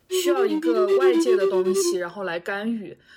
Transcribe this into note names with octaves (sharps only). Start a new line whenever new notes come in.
F#4
F4
G4
D#4
E4
F#4
G4
F#4
E4
F#4
G4
F#4
F#4
G4
F4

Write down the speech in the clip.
需要一个外界的东西，然后来干预。